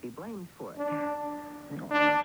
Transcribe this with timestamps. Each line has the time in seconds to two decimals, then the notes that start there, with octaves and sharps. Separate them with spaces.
0.78 D4
1.91 D4